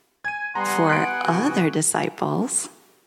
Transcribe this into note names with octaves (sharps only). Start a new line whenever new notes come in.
G#5 G#6 D#7
G3 B3 F#5 G#5 A#5 C6
F#6 D7
C3 E3 F#4